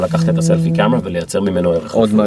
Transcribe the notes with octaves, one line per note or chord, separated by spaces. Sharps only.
E3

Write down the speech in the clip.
לקחת את ה selfie camera ולייצר ממנו ערך עוד רפואי.